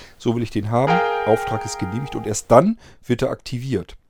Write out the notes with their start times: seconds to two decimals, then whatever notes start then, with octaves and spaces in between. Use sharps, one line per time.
0.87 G#4 A#4 F5 G5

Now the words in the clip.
so will ich den haben. Auftrag ist genehmigt und erst dann wird er aktiviert.